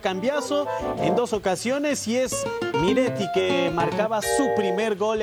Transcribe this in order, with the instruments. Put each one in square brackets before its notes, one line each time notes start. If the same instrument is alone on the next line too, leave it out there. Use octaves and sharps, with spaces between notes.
[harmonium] D4
C4 A#4 B4
G4
B4 C5 E5 A5
A3 B3 C4 D4 F#4 D5
G#2 D3 F3 F#3 G#3 A#3
[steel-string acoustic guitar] C#5
A#4
F4
A#4
C4
C3
F5
F#2
C#4
F4
D3
F#3
[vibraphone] G4 A#4 D5 F5 G#5